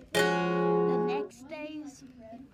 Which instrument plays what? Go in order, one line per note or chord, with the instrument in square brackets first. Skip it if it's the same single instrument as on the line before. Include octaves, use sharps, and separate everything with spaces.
[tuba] F3 [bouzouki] G#3 C#4 F#4